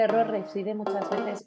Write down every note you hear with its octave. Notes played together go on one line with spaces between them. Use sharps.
D#3
G3
E3
G#3
A#3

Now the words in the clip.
error reside muchas veces,